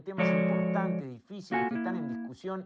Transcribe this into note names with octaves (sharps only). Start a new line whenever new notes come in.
F3 G#3 F#4 A4 C#5 D5
A#3 F4 F#4 A4 F#5 G#5
A#3 E4